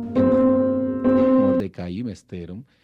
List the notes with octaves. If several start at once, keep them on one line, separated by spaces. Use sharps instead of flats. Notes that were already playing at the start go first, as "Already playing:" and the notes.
Already playing: A#3
C4
C4